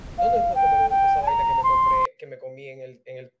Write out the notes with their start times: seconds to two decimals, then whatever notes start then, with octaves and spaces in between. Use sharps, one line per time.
0.18 F5
0.54 G5
0.90 G5
1.22 G#5
1.27 A#5
1.63 C6